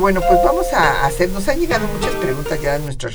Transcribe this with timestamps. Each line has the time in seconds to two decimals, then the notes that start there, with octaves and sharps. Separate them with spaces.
0.19 C5 F5
0.83 A#4
1.70 D#3 G#3 B3
2.01 D#4 G4 A4
2.46 A#4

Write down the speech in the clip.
bueno pues vamos a hacer nos han llegado muchas preguntas ya en nuestras